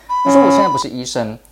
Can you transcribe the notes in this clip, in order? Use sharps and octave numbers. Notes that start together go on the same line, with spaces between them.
B5
C#4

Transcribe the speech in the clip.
他说我现在不是医生，